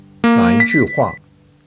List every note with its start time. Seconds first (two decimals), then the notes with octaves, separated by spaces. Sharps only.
0.24 A#3
0.60 B6